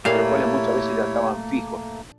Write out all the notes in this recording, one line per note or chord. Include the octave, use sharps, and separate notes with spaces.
A#2 A3 A#3 E4 G4 C#5 F5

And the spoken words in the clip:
de los cuales muchas veces ya estaban fijos.